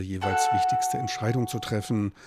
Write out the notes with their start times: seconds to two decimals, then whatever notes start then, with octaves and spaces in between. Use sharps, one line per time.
0.21 F#4 A4 F#5 E6